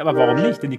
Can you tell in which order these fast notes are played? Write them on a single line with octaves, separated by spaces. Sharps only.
D#4 G4 A#4 D5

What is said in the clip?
aber warum nicht? Denn die